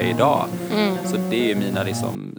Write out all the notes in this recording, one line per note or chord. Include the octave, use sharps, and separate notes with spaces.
A#2
D#3
C#3
F3
F3
F3
F3
F#3
G#3
B2
G#2
A#2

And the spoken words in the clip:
är idag. Så det är ju mina liksom